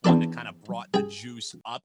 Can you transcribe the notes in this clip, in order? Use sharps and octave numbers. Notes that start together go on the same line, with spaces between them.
E2 C4 D4 A4 D6
G#4 G5